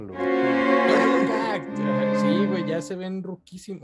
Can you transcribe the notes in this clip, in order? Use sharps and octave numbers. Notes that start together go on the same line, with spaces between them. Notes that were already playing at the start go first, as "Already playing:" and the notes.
A#3 C#4 F4 F#4 C5
C#3 G#3 D4 C5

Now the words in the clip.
Lucas? ¿Qué hubo, Lucas? Sí, güey, ya se ven ruquísimos.